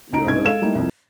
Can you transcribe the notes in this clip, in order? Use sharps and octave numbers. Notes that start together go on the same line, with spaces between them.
C#2 D#4 A#5 D7
C2 G#2 C#4 D#4 G#6
G#3 A4 F5 E7
G3 A3 A#3 D#4 E4
C2 F2